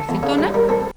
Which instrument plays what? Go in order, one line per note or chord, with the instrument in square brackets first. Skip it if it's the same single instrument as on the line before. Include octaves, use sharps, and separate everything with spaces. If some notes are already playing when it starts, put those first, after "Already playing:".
Already playing: [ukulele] A4
[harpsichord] E2
C#3
G3
[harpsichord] G3 [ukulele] A#4
[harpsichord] C4 [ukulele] A4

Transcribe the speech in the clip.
acetona.